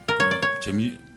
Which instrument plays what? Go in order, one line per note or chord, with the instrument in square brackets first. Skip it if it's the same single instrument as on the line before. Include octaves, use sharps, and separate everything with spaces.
[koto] A#4
C#5
D5
C#5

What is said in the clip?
그 재미